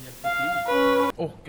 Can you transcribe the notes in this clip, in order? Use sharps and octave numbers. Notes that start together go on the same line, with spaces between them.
F5
C#4 B4